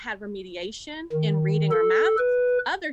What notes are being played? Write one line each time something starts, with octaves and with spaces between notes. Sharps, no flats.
D#3
A4
B4